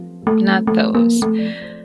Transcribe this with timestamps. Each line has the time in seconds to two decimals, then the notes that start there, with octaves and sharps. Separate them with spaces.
0.27 A3
0.67 A3
0.95 A#3
1.22 A3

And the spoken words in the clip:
not those,